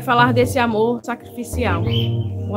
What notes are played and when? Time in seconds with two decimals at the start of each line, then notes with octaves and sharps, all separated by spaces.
0.19 C#3
0.27 A#2
0.36 A2
0.44 G2
1.53 E2
1.61 F2
1.69 G2
1.78 A2
1.86 A#2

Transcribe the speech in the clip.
falar desse amor sacrificial, o